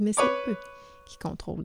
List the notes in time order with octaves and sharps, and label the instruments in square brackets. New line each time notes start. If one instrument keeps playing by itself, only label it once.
[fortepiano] B4 C#5 D6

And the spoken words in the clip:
mais c'est eux qui contrôlent.